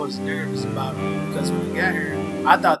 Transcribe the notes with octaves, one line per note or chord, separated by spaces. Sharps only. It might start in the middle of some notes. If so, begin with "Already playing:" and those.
Already playing: C3 G3 D4 G4
G2
F2 A2 D#3 G3
G2
F2
F2
G2 F3 C4 D#4 G4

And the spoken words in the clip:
was nervous about them because when they got here, I thought